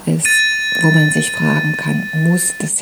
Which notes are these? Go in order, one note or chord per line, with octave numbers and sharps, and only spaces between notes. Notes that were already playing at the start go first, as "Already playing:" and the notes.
A6 D#7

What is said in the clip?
ist, wo man sich fragen kann, muss das